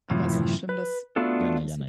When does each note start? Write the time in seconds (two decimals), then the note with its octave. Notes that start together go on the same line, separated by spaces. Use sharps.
0.10 F#2 A2 C3 E3 F3
0.69 B4
1.16 A3 B3 D4 F4 F#4 A4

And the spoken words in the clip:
Aber okay. ist nicht schlimm, das Jana, Jana, Jana.